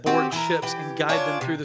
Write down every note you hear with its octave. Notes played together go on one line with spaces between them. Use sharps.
C4 F#4 G4
E3 A#4
E3 G4
C#4 D4 F4 C#5
C3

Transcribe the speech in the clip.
board ships and guide them through the